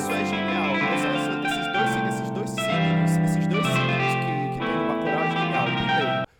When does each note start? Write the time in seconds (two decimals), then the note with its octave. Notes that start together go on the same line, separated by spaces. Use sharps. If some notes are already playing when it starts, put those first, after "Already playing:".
Already playing: G2 D3 G3 C4
0.10 F4
0.33 E4
0.48 F4
0.64 E4
0.74 E4
0.80 D2 D3 F3 C4 F4
0.93 A4
1.04 C5
1.15 F5
1.45 G5
1.51 F5
1.74 C2 A#2 A3 G5
2.58 E5
2.69 G2 E3 G3 F5
3.54 D5
3.64 C3 F3 A3 E5
3.76 C5
3.89 F4
3.99 G4
4.59 E2 E3 A3 E4
5.07 G4
5.18 G4
5.31 E4
5.36 G4
5.41 F4
5.53 C2 A#2 F3 C4 G4
5.66 A#4
5.78 A#4
5.89 G5
6.01 E5